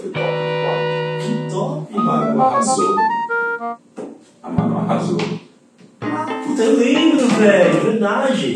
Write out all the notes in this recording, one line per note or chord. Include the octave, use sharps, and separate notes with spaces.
D#3 F#4 B4 D5 A#5
D#6
E5
C4
C#5
C4
D#6
A5
A#5
A#4
A#3
A#2 E3 F#3 G#3
A#2 G#3 D4 D#4
C4 A4
C4 C#4 D#4 A4
D2 A3 B3 E4 D#5
D3 D#3 G3 A#3